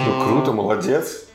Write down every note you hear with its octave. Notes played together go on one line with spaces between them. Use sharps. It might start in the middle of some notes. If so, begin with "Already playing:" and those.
Already playing: C3